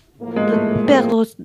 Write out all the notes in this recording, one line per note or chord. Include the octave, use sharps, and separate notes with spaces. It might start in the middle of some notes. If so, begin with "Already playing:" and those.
A2 F3 A#3
G#3
A3
C4